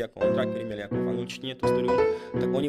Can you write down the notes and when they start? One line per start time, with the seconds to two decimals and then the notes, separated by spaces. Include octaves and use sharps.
0.21 A2 F#3 C5
0.91 B2 F#3
1.63 B2 F#3 B4
1.88 B4
1.98 A4
2.34 B2 F#3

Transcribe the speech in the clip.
jako Ondra, kteří měli jako v angličtině to studium, tak oni